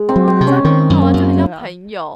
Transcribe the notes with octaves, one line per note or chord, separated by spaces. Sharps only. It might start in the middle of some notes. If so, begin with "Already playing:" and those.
Already playing: G#3
C4
F#3
C4
C3
C#4
D#3 C4
F#2
A#3
F#2